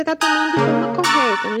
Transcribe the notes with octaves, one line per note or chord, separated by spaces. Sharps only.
G#5 A#5 D#6 F#6 G6
C#3 A#3
A#5 C#6 D6 E6 F#6 A6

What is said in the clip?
está tomando de forma correta, não